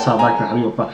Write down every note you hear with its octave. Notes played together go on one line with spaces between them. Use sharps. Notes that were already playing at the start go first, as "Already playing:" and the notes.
Already playing: F#5 G5 A5
G#5 A#5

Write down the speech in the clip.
så här verkligen hade gjort